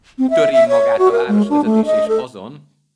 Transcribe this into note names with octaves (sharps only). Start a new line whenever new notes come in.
C4
E5
E5
C#5
F#4
A#4
G#3
D4
A3
D#5
A4